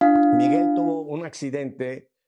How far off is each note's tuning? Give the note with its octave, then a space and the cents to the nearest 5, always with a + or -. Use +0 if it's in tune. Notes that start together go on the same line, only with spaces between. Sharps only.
D4 +0 F4 -30 F5 +0